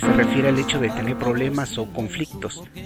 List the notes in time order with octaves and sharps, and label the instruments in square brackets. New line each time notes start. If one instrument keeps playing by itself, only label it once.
[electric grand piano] A2 A#3 C4